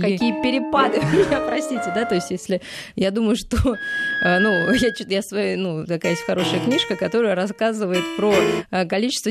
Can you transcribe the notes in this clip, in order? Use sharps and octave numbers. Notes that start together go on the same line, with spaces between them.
D#4 A5
G3 G#3 C#4 A4
D#5
G2 C4 F5
G#6
A#4
B2 D#3 E3
A#4
E4 D5
E2 G#3 A3 F4 A4 B4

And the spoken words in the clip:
какие перепады, меня простите, да, то есть если, я думаю, что, э, ну, я, я своя, ну, такая есть хорошая книжка, которая рассказывает про э, количество